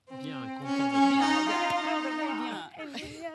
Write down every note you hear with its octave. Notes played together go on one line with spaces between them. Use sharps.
C4
C#4
C#4
D#4
F4
D#4